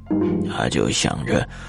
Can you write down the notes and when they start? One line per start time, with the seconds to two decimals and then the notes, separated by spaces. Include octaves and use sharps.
0.11 G2 D#4
0.21 F4
0.27 F3 G#3